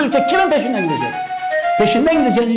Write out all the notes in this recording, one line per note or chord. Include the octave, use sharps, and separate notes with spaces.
F5
F#5
G#5
A#5
G#5
F#5
F#5
F#5
D#5
F5
F#5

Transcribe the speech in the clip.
ülke kimin peşinden gidecek? Peşinden gideceğiniz